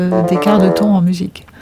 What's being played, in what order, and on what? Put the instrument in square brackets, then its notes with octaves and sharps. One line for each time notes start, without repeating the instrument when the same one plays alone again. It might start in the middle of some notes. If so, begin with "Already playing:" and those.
[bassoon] A2
F3
D3
D3
E2